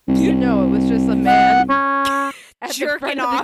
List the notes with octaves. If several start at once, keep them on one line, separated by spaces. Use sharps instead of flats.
C2
F#5
C#4